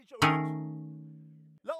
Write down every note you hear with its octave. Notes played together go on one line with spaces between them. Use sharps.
D#3 A3 C#4 G#4 A#4